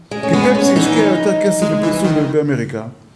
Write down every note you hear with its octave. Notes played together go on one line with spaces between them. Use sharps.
G#3
C#4
G#3 B3
C#4
E3 D#4
G#3
E3
D#3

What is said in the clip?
כי פפסי השקיע יותר כסף בפרסום באמריקה.